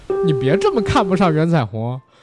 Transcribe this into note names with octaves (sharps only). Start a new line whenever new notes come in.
G4